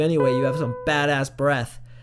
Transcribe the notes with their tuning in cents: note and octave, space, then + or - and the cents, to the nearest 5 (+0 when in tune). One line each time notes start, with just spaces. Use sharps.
B4 +20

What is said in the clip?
anyway. You have some badass breath.